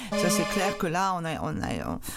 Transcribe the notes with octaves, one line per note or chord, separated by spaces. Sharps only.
G#3 D5 C6 D#7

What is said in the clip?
Ça c'est clair que là, on, a, on, a,